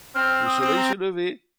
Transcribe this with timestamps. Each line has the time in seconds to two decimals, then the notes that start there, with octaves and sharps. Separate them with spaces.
0.14 C4 F6
0.46 D#6
0.60 C4
0.76 A#5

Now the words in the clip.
Le soleil se levait